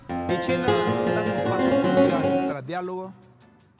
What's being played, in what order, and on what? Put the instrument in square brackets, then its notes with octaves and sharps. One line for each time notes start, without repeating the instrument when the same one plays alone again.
[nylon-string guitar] F2
F3
F3
F3 G#4
A#2
F3
A#2
G#4
A#2 F#4
C4
F3
C#4
F#3 C4
C#4
D#3 C4
F#3 C#4